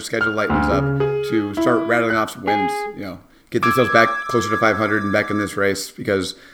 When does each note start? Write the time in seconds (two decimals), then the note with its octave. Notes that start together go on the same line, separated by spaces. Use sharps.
0.21 F6
0.50 D2
0.72 C#3
1.00 G#4
1.57 E4
2.10 F#6
2.48 G#4
3.63 D6 E6 G#6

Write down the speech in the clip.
schedule lightens up to start rattling off some wins. You know, get themselves back closer to 500 and back in this race because